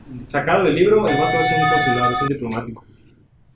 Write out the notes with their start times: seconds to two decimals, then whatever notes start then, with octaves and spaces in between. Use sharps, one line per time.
1.07 F#5 A6
1.61 D#6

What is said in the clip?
sacado del libro, el vato es un consular, es un diplomático.